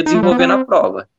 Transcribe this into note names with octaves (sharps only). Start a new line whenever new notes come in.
D#4
A3
G3
B3
C4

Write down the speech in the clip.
desenvolver na prova.